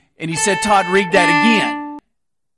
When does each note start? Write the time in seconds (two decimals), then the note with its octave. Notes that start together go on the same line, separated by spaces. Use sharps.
0.34 A4
1.12 D4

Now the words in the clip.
and he said, Todd, read that again.